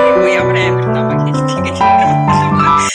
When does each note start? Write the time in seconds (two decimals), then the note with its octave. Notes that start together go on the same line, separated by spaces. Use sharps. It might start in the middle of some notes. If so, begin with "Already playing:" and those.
Already playing: C4 B4 D5
0.15 F#3
0.39 B2
0.62 B2
0.86 A3
1.10 D3
1.33 C4
1.57 F#2
1.80 A3 G5 B5
2.04 D3
2.28 G2 A5 C6
2.51 G2 D6
2.59 E6
2.67 B5 D6